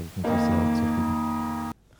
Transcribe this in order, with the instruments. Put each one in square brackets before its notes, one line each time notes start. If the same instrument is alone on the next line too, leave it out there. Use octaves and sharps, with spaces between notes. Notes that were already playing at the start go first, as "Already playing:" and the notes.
[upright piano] F2 D#3 A#3 D#4